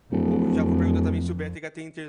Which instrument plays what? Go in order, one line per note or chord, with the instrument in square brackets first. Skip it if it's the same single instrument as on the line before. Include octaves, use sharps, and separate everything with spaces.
[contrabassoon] D1 [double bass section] F2